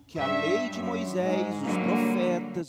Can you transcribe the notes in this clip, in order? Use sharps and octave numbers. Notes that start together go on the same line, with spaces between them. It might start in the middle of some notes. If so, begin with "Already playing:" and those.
G2 E5
F#2
G#2
D3 F#3 G3 A#3